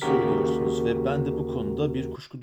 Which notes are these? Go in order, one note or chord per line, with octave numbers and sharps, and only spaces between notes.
D#2 C#3 F#4 G4 A#4 B6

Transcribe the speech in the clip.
söylüyorsunuz ve ben de bu konuda bir kuşku